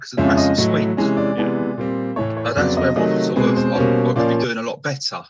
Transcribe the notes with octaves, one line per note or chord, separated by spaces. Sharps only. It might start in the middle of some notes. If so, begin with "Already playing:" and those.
F2 C#3 F3 G#3 C#4 E5
D#5
A2 F#3 A3
C3 E3 G#3 C#4
D5
C3 E3 G#3 B3
A#2 G3 C4
A2 E3 A3 C#5
C#5
F2 C#3 F#3 B3 D5
D#5
C3 D#3 F#3 A3 D#5
B2 G#3 C4 B4
C5
B2 G3 A#3 C#4
A#2 F3 A#3 C#4 D5